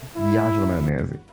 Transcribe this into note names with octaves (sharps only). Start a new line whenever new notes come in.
E4